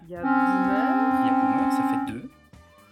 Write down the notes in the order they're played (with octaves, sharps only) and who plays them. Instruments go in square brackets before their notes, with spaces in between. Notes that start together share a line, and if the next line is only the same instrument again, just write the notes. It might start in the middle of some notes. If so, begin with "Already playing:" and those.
[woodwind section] C4 C#4